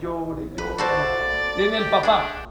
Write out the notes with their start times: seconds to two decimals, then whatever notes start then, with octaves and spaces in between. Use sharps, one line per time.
0.58 B4
0.78 F#4 A4 C5 D5
1.78 G4
2.03 D4 G#4 F#5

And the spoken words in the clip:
llore, llore, no. Viene el papá,